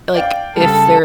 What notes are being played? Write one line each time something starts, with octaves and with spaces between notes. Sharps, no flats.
D5 F5 G5
C#3 G3 A4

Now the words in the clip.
like, if there